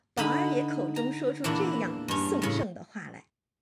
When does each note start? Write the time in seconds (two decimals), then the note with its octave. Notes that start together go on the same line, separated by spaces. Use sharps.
0.17 D3 D#4 B5
0.96 A#5
1.44 E2 A#2 A#3 D4 E4
2.08 G2 C#4
2.42 A2 C#3